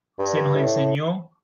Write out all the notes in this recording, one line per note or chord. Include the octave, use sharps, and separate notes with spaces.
G2
A2